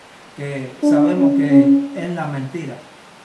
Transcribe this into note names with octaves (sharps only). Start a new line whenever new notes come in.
D4
C#4
C#4